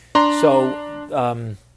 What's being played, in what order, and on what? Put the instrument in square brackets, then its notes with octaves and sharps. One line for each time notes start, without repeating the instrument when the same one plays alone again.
[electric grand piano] D4 A#5 C6